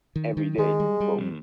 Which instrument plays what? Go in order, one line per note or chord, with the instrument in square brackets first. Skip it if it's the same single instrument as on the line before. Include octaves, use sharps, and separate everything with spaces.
[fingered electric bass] D#3
D#3
[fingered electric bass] D#3 [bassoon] G#3
[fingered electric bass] G3
G3